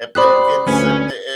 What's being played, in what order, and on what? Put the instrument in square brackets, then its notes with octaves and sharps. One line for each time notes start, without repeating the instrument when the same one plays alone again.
[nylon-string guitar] G4 C5 D5 [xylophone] B5 D#6 F#6
[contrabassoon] D2 [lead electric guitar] C#4 [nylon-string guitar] B4 C#5 G#5